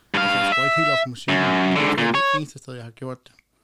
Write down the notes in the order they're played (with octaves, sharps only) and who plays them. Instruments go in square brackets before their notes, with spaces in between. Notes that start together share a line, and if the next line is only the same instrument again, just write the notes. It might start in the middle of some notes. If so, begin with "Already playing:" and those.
[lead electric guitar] G2 F5
E5
F#2
G#2 D3
A#2
C#5